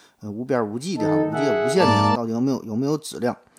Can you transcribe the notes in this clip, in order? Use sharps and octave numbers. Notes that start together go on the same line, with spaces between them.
D#3 D#4 A4
G#4 E5 F#5
G#2 A#3 A#4 D5 A5